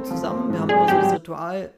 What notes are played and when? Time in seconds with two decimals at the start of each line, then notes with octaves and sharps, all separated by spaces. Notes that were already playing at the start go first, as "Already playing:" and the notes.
Already playing: A3 C4
0.11 F3
0.31 C4
0.50 G#2
0.69 D4 G#4
0.88 F#3 G4